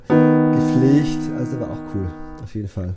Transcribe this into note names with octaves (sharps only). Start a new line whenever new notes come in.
D#3 B3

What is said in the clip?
gepflegt. Also der war auch cool, auf jeden Fall.